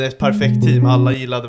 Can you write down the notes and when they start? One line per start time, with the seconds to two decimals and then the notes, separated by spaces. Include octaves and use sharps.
0.22 G#3
0.43 B2
0.62 B2
0.82 C#4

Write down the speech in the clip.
ett perfekt team, alla gillade